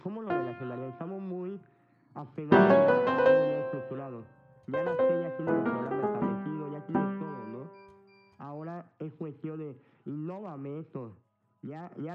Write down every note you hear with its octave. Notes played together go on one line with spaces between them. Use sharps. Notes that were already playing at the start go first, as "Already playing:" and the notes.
F4
A#2 F#3 G3 A3 G4
C#4 C#5
B3 B4
C4 C5
B4
C4 C5
C5
B4
C4 C5
A2 E3 G#3 B3 B4
A#3 A#4
G4
G#3 G#4
G3 G4
G3 G4